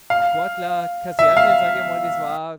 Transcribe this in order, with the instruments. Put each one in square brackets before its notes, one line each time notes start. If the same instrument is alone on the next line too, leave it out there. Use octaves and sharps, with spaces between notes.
[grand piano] F5
E5
F5